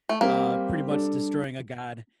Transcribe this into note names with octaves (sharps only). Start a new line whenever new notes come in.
A3
G3 A#3 C4 G4 A#4
G3 D4 A4